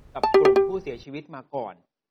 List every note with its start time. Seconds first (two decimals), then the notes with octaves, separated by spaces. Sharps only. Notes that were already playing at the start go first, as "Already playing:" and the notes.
0.23 A5
0.34 G4
0.45 G4
0.56 G4